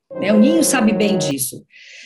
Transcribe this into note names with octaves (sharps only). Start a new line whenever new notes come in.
F#2 D#3 F#3 C5